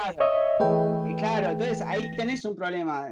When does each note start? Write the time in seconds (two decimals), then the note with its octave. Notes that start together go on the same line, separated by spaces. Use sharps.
0.20 C#5 D#5 E5
0.60 E3 A3 G#4 B4 G5
1.93 A#6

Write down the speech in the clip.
Claro. Eh, claro, entonces ahí tenés un problema.